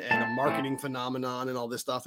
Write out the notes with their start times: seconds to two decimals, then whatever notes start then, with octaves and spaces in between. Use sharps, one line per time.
0.11 A#2 A3 C4 A5
0.46 A2 E3 A3 C4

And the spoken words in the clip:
and a marketing phenomenon and all this stuff.